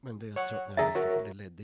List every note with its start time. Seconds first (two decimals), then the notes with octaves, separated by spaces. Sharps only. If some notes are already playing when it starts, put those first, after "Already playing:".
0.36 C#5 F#5
0.77 D3 G#4 E5 A#5 A6
0.95 F#4 A#4 C#5